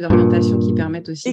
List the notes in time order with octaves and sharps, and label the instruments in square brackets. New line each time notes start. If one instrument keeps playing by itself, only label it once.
[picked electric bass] G2 A#2